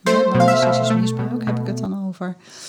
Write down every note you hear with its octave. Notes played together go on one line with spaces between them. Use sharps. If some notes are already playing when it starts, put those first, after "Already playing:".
A3 C5
B2
F5
E5
B2
A3
B2
B2